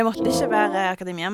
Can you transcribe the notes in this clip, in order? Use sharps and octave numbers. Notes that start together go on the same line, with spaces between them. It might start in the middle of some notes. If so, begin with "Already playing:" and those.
A2 E3 A#3 C4 E4
D4 F4